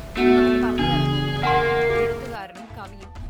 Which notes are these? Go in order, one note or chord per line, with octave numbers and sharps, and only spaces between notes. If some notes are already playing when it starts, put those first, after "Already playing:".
A3 B3 F#4 F#5
C#3 E3 D4 G#4
A#3 F#5 G#5 C6
G#4